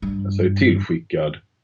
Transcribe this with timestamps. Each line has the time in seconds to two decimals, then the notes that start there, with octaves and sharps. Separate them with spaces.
0.02 G2